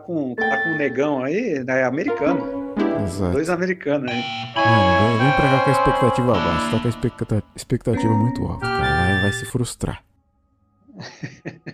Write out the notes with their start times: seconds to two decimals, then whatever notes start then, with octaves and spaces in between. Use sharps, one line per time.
0.38 A3 G5 A6
2.08 F4 A#4
2.26 C#4 B4
2.77 G#3 B3 D4 E4 G4
4.08 A#2 G5
4.57 E4 C#5 D#5 G#5 B5
5.20 C#4 C5 G5
5.73 C4
6.34 A#3 D4 E4 D#5
7.94 B3 C#4 A#5
8.62 A#2 G4 F6
8.83 A6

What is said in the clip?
com, tá com um negão aí, é americano. Exato. Dois americanos aí. Mano, vem, vem pra cá com a expectativa baixa. Você tá com a expecta- expectativa muito alta, cara. Vai, vai se frustrar.